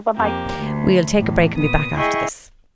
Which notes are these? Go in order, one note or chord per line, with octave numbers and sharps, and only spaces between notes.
F2 A#3 G4
D2
E2 A2
A#2 B3 D#6
E4 G#4 D#5 E5 G5 C#6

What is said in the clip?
Bye bye. We'll take a break and be back after this.